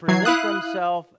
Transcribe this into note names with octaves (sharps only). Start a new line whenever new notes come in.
E3 F#3 G#6 C7
E4 F5 D#6 F#6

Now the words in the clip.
present themselves